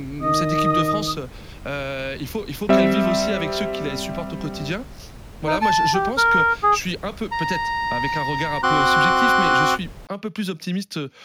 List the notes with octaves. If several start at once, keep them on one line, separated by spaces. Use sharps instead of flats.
D#3 D#5 D#6
G3 C4 E5
D#4
A5
G4
A#4
G#4
A#5
C4 F#4 C6 D6 F#6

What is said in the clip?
cette équipe de France, il faut, il faut qu'elle vive aussi avec ceux qui la supportent au quotidien. Voilà, moi je, je pense que je suis un peu, peut-être avec un regard un peu subjectif, mais je suis un peu plus optimiste